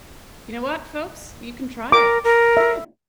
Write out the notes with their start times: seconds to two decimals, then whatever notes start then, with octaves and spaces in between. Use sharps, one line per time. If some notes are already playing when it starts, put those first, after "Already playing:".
1.92 A#4 D6
2.24 A#4
2.57 E5